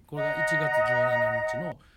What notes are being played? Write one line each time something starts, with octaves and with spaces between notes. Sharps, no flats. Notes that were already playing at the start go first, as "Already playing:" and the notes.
D#5 F#5 A#5